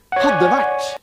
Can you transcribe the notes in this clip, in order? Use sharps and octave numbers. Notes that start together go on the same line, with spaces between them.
C#5 D5 F#5 G#5 C#6